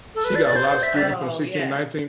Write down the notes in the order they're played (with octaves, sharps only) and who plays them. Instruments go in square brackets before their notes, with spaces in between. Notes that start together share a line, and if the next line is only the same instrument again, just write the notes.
[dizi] A4
B4
D5
D5
C5
C5
E5
D5